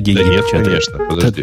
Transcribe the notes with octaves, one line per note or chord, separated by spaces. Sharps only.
A#4
G#4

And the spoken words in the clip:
деньги да нет, печатает. конечно, подожди.